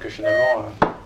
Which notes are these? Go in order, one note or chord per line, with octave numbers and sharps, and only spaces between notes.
D#5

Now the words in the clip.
que finalement, euh,